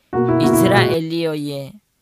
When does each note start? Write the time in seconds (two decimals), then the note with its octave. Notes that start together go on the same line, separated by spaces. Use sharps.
0.13 B2 A#3 F#4
0.28 E4
0.43 B2 A#3 F#4
0.53 E4
0.64 E4
0.73 A#2 G#3 F#4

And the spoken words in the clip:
ઇઝરાયેલીઓએ